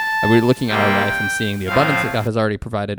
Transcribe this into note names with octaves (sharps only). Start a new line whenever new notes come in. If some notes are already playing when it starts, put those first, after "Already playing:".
Already playing: A5
C3 G3 A#3 G5
A2 F3 C4 F5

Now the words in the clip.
are we looking at our life and seeing the abundance that god has already provided